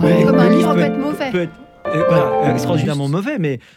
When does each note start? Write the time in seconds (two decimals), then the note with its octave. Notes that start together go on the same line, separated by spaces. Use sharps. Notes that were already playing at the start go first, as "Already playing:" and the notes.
0.03 F3 A3 D4 A4 C5
0.33 D5
0.63 F5
1.85 D5
2.00 C5
2.16 A4
2.31 G5
2.46 B2 B3 D4 F5